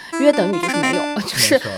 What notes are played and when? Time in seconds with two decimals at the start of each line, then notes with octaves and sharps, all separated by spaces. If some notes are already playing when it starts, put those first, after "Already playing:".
0.13 E4
0.33 D4
0.53 F4
0.63 F4
0.68 C4
0.73 D4
0.83 C4
0.93 D4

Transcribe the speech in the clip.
约等于就是没有，就是